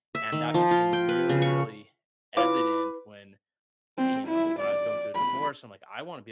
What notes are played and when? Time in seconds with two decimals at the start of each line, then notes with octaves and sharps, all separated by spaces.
0.15 E5
0.32 D#3
0.54 F3
0.71 F4
0.93 G5
1.09 B4
1.29 C#3
1.42 C#6
2.37 E4 F4 B4 C#5 D6
3.98 C4
4.28 E4
4.60 D5
5.15 B5